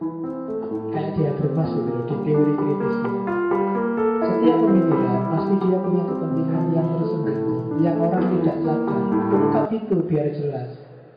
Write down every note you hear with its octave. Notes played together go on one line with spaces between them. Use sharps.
E3
C4
A3
A2
G3
G4
C4
A#2
A#3
G3
D4
G3
A#3
G3
F4
G3
A#3
A4
E4
E3
C4
G3
E4
G3
G3
G4
C4
C3
F3
E4
A3
A2
E3
D4
A3
E2
E3
A#3
G3
A2
D3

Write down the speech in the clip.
Kayak dia bermas itu loh di teori kritisnya. Setiap pemikiran pasti dia punya kepentingan yang tersembunyi, yang orang tidak sadar. Ungkap itu biar jelas.